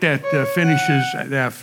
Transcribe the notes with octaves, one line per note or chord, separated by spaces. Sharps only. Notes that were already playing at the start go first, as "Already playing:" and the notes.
C#5
F#5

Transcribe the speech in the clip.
that uh, finishes that,